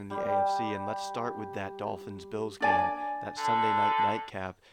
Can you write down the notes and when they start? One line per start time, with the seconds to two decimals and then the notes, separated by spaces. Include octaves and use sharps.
0.10 G3 G4
2.60 D4 D5 G#5
3.38 D3